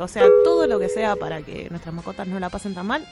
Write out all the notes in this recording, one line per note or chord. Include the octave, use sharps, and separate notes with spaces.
G#4 B4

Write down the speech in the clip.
o sea, todo lo que sea para que nuestras mascotas no la pasen tan mal